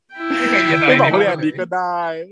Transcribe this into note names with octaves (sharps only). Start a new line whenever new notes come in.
E4 G5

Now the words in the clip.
ไม่เคยเรียนอะไรไม่บอกว่าเรียนในอันโลนี้ก็ได้